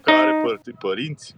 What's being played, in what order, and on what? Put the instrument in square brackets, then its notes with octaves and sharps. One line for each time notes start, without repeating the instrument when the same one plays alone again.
[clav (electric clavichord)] D#4